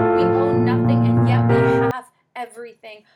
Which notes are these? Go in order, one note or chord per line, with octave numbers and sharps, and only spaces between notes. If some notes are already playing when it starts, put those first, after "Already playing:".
Already playing: A2 F4 A4
F3
A#2
A#2
A#2
C3 G4 A#4